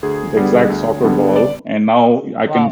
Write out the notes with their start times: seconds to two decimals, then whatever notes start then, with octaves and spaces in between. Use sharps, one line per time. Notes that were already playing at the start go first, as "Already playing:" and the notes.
0.03 D2 G#4
0.36 D3 G3 B3
0.70 D2
1.04 D3 G3 B3
1.36 D5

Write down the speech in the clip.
the exact soccer ball, and now I can Wow.